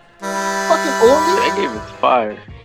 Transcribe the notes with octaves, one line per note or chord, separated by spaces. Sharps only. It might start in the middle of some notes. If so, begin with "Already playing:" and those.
G3 E4 B4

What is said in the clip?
Fucking Ori. That game is fire.